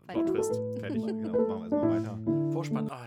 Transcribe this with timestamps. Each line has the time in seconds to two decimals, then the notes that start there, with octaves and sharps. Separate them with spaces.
0.16 E4
0.27 F#4
0.38 A4
0.50 A2 B4
0.94 A3
1.33 B4
1.38 A3 A4
1.72 D4
1.82 A2 E4
2.27 D3 E4
2.71 A3